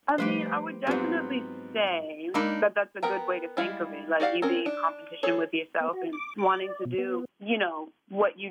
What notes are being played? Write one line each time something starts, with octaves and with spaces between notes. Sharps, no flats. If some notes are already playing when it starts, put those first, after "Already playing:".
F3 G3 A3 G4 B4 C5
G#2 F#3 B3 C4 F4 G4
G#3 A#3 D4 D#4 A#4 A#5 B5
B3 A#4 G5 A#5
G3 G#3 E4 F5
F#4 G4 D5 F5 F#5
C4 C#4 A#4
D4
G#4 A4 C#5
B3
F#4
D6
D6
D5
B2
B3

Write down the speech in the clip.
I mean, I would definitely say that that's a good way to think of it. Like you being in competition with yourself and wanting to do, you know, what you